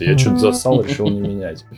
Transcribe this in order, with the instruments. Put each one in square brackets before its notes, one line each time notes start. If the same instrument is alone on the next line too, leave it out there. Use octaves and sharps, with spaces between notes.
[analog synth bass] D3
C3
B3